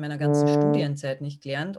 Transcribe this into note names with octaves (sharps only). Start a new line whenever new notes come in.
D3